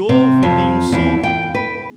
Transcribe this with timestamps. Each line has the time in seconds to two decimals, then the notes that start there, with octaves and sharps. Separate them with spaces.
0.09 C3
0.43 F2
0.92 E2
1.23 G5
1.55 B4